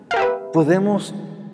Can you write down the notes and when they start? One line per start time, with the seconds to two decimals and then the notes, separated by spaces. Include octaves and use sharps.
0.11 F5
0.14 A#4
0.16 G4
0.19 E5
0.22 B4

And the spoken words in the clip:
podemos